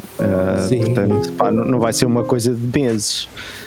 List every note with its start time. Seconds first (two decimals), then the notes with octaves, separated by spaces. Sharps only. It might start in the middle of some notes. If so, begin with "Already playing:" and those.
0.19 C3 F3 C#5
0.34 C#5
0.49 A#2 F3 C#5
0.79 A#2 F3 C5
1.10 C3 F3 G#4
1.41 C3 F3 A#4
1.56 C5
1.71 C3 D#3
2.01 C3 D#3
2.20 C5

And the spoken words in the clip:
ah, Sim. portanto, pá, não, não vai ser uma coisa de meses.